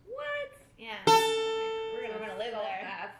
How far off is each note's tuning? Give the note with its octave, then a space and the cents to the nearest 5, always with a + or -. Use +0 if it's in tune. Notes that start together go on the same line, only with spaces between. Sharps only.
A4 +20